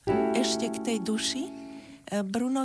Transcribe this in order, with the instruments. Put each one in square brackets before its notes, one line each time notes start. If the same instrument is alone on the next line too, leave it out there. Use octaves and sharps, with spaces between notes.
[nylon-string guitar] A3 C#4 E4 F#4 G4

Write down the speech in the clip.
ešte k tej duši, e, Bruno